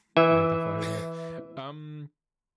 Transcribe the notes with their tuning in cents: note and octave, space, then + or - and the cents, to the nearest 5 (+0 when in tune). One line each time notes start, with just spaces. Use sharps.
E3 +0 E5 -15 G#5 -20